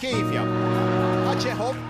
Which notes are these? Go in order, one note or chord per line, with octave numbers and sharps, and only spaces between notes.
A#2 F#3 D#4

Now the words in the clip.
keyif yap. Ha Çehov,